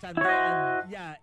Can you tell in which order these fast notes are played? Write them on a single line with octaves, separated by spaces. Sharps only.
E4 C#5 F#4 D#5 C5